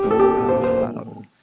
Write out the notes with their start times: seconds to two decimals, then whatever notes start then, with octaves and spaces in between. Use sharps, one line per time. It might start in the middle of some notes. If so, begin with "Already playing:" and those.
Already playing: G4
0.11 A4
0.20 G4
0.49 C5
0.64 C5